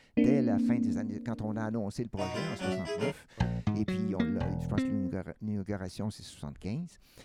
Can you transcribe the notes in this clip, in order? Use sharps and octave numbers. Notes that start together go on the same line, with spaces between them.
A#3 C4 D4
B2 D#4 F#4 D#5
G3 E4 F4 C5
F#3 C#4 D4 F#4
E5
E4 G#4
B1 A2 C#3 A#4 C6
A#1
G#2
F#3
A#3
E1
C4